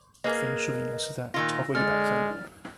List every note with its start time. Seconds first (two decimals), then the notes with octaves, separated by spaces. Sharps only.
0.24 A#3 G#4 A#4 B4 D#5
1.34 A#2 D#3 F4 E6 A#6
1.75 D3 G#3 F6 A6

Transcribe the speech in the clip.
分数应该是在超过一百分，